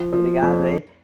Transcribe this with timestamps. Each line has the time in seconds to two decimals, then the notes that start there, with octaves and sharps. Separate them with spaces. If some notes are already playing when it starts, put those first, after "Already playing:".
Already playing: F3
0.13 F3
0.42 F2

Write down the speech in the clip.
Obrigado aí.